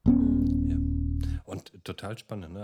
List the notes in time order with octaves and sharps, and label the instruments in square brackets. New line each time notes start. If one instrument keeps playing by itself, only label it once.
[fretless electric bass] D#1 B3 C#4